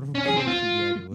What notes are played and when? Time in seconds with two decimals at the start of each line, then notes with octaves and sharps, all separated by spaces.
0.15 C#4
0.26 G#4
0.36 C4
0.47 F4